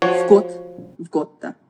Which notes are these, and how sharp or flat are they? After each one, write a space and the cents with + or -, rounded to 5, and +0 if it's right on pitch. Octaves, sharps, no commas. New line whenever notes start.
F3 +0 F#4 +0 C#5 +0